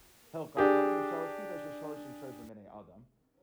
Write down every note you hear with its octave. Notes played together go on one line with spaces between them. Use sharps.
D4 G4 G#4